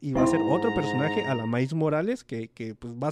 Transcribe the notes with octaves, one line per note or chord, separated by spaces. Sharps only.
G#2 C4 E4 E5 A#5 C6